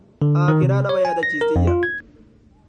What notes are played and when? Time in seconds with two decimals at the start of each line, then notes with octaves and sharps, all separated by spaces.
0.22 D3
0.48 D#3
0.63 C3
0.89 C#5
1.05 G#5
1.23 A#6
1.41 A#4
1.56 F2
1.67 F4
1.83 G#6